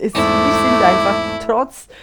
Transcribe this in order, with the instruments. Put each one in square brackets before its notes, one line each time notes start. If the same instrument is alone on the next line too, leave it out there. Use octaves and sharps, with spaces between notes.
[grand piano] E2 G#2 C4 [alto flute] A3 [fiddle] E4 [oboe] D6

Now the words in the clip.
Es, wir sind einfach trotz,